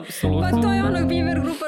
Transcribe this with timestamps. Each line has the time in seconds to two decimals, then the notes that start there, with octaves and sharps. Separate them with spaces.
0.23 F#1 F#2 C#3
0.53 A#3
0.82 F#1 F2 C3 C4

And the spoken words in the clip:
apsolutno. pa to je onog biver grupa